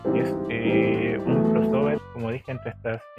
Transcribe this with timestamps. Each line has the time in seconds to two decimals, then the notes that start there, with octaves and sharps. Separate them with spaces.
0.05 G#2 E3 G3 C4
0.65 G#2 E3 G3 C4
1.25 E2 B2 F#3 A3